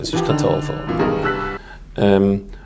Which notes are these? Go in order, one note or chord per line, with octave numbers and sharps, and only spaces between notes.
E3 F3 G4
D3 D#3
F#2 A#2 E3
B1 E2 G2 D#3 G#4 A#4
C2 G2 E6 F#6 B6